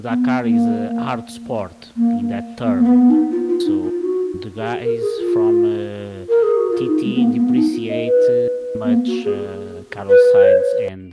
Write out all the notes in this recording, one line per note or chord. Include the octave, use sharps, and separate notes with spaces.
B3
A#3
A#3
B3
A#3
B3
D#4
F4
F4
D#4
F4
F#4
G#4
F#4
A#4
G#4
F4
A#4
G#4
F#4
F4
D#4
G#3
B3
A#3
B3
D#4
F4
D#5
B4
B3
A#3
F#4
G#4
B4
B4
C#5